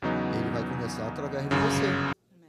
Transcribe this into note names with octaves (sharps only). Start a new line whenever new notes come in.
E2 C#3 F#3 B3 D#4
G1 F#2 C#3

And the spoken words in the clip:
ele vai começar através de você.